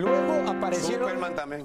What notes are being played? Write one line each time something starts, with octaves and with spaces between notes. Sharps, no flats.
G3 C4 F4 C5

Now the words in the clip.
Luego aparecieron. Superman también.